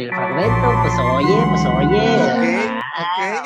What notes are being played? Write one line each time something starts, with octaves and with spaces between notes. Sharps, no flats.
F#3 A5 B5 D6
A#1 C6
C#2 D3 E3 F#3 F#5 B5
A#3 C4